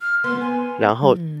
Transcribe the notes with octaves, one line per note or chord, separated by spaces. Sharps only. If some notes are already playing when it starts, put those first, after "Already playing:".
F6
B3 C6
G#5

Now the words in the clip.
嗯，然后